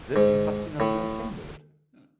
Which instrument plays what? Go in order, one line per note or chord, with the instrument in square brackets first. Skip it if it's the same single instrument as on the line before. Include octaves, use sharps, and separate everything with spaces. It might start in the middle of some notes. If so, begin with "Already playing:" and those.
[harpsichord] G#2
A2